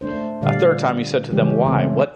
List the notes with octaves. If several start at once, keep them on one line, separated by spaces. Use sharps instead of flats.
A3 D4 C5
A#2 D3 G3 D5 F5
C#3 E3 G3 G#3 C#4 G4
C#3 A3 C4